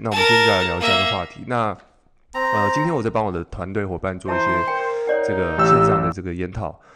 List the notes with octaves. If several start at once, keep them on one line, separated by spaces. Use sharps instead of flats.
A#4 A5
A#3 E5
C4 A#5
E3 C5 E5 A5 A#5
A#4 G5
D#4 C#5 D5 F#5
A1 G4 E6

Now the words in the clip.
那我们今天就来聊一下这话题。那呃，今天我在帮我的团队伙伴做一些。这个线上的这个研讨